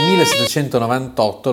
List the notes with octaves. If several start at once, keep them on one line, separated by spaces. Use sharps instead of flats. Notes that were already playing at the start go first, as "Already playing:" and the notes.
Already playing: A#4
C#5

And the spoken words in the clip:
1798,